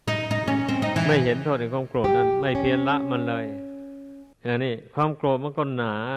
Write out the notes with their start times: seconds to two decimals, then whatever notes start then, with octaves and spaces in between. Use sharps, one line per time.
0.08 D#4
0.31 D#4
0.47 C#4
0.69 C4
0.82 D#4
0.96 E3
2.04 G4
2.55 C#4